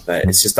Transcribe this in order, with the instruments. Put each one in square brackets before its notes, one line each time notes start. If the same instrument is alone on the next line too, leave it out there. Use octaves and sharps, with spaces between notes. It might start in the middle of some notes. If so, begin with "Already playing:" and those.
[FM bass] F#2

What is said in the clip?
but it's just